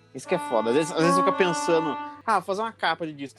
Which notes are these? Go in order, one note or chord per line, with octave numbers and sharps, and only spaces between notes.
D4
C#4
D4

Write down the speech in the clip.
Isso que é foda. Às vezes, às vezes você fica pensando, ah, vou fazer uma capa de disco.